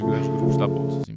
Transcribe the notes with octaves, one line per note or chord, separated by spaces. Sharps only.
C#3 F3 A3
C#3 F3 A3